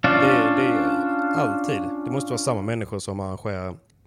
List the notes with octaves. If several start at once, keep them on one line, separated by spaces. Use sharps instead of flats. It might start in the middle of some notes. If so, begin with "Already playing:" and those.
C#4 D4 F4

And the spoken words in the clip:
Det, det är alltid. Det måste vara samma människor som arrangerar